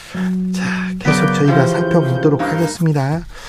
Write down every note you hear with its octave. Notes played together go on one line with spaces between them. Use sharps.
F#3
C#3 F#3 B3 A#4 D5 G6 B6
E3 F3 E4 G4 C5
G2 A#3 D#4